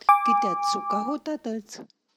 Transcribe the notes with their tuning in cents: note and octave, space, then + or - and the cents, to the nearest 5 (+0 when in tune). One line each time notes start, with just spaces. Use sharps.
G#5 -35 D6 +0